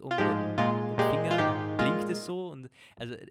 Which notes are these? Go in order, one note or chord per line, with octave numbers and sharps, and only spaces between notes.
F4
G#2 F3 G#3 G4
A#2 G#3 F4
A#2 G#3 G4
F4
G#2 D#3 G#3 G4
A#2 G#3 F4